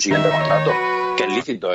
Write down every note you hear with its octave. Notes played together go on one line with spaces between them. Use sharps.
D#3 D#4 E5
D#3 D#4
C#5
D#3 D#4
F#3 F#4 B4